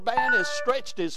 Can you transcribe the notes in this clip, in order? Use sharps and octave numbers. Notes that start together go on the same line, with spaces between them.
A5
F#6
D5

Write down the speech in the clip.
band is stretched as